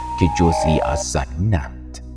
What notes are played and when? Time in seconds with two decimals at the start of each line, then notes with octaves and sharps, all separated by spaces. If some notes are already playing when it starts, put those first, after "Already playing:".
Already playing: A#5
0.10 A#5
0.26 G#5
0.31 A5
0.41 G5
0.51 D#5
0.61 D5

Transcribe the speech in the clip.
که جزئی از زمینند